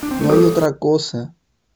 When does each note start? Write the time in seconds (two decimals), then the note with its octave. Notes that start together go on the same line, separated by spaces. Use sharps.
0.03 D4
0.11 C4
0.21 A3
0.29 G3 A4